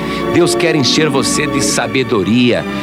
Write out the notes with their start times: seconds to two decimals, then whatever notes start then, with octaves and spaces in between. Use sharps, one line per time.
0.17 F4 A4 C5 F5
0.79 G3 B3 D4
1.40 D#4 G#4 C#5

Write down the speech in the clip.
Deus quer encher você de sabedoria.